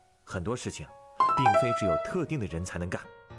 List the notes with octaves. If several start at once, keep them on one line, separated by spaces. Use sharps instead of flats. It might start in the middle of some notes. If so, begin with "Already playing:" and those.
C6
E6
B5
G5
E5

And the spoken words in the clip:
很多事情，并非只有特定的人才能干，